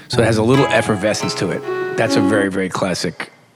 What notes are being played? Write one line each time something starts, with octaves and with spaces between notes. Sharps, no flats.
F#2 B2
E4 G#4 E5
F#5
C3 G#4 E5
F#4
C#4 E4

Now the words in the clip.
So it has a little effervescence to it. That's a very, very classic